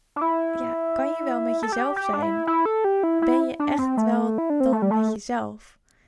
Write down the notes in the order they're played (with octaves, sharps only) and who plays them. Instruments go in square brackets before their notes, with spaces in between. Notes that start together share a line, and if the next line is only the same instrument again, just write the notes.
[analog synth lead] D4
E4
A4
G4
G4
D4
E4
E4
A4
G4
E4
E4
D4
C4
A3
E4
D4
C4
A3
G3
A3